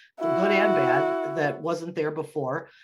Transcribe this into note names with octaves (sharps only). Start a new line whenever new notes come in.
E4 F#4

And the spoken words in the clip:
good and bad, that wasn't there before.